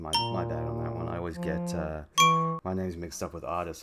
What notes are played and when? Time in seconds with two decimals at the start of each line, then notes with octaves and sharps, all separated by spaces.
0.13 A#2 A#5 G7
1.32 F3
2.18 E3 C#6 D7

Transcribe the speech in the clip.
My my bad on that one. I always get uh, my names mixed up with artists.